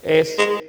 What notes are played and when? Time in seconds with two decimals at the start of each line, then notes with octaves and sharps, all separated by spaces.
0.38 G#3